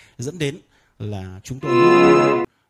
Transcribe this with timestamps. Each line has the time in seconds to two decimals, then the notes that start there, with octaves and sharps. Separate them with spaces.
1.65 C#3 G#3 B3 F4 E6